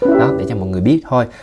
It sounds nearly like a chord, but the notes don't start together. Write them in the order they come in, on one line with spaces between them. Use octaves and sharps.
B4 C#4 E4 E5 G4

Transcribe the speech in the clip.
Đó, để cho mọi người biết thôi.